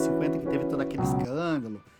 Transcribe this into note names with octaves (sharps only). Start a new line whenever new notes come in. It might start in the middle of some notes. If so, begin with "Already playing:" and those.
Already playing: E3 C#4 F#4 B4
E3 C#4 F#4 B4
C#2 B2 F#3 C#4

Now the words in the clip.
50, que teve todo aquele escândalo,